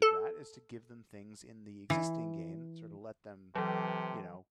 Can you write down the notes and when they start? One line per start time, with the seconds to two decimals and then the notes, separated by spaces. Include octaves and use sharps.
0.02 A4
1.90 E3
3.55 C3 E3 F#3